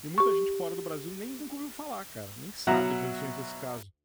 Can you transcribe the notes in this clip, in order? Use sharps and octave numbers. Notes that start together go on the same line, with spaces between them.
G4 C#6
B2 F#3 E5 F#5 A#5